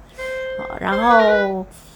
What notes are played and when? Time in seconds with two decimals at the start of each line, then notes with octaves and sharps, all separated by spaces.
0.19 C5
0.92 C5
1.02 C#5
1.10 B4
1.20 A#4
1.29 B4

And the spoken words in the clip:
好，然后，